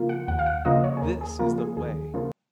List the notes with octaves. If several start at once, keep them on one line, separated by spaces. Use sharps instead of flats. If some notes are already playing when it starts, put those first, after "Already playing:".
Already playing: C#3 F3 A#3 F4
F#5
D#2 F#5
F5
F#5
C#3 F3 A#3 F4 D#5
C#5
G#4
D#2 A#4
G#4
C#3 F3 A#3 F4 A#4
G#4
D#2 G#4
C#3 F3 A#3 F4